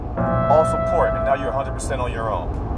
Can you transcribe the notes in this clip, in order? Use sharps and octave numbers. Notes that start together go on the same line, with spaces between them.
B1 A#2 F3 E5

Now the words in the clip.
all support, and now you're 100% on your own,